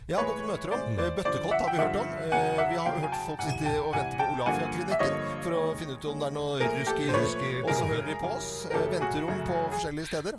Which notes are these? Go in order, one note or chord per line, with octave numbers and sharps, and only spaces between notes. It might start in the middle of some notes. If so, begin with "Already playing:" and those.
A2 E3 G#3 B4 C#5
A2 E3 G#3 C5 D5
C5 D5
G2 D3 F3 C5 D5
E5 F#5
G5
G2 D3 F3 E5 F#5
E2 C#3 F#3 F#5 G#5
E5 F#5
E2 C#3 F#3 F5 G5
G#5
G5 A5
C2 C3 E3 F#5 G#5
G5 A5
C2 C3 E3 F#5 G#5
G5 A5
G2 D3 F3 A#3 F#5 G#5
E5
G2 D3 F3 A#3 C#5 D#5
D#2 D#3 G#3
D#2 D#3 G#3
A#2 F3 A3 G#4 A#4
G4 A4
C5
A#2 F3 A3 B4 C#5
F#2 C#3 E3 G3 G#4 A#4
F#2 C#3 E3 G3
A#4
F#2 C#3 F#3 A3 G4 A4
F#4 G#4
F#2 C#3 F#3 A3
G#4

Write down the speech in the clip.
Ja, Bukke møterom. Eh, Bøttekott har vi hørt om. Eh, Vi har hørt folk sitte og vente på Olafia-klinikken for å finne ut om det er noe rusk i Og så hører de på oss. Venterom på forskjellige steder.